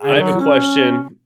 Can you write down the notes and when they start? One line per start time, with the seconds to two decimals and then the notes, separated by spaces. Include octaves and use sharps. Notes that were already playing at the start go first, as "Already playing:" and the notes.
0.01 G#4
0.19 F#3
0.40 C#4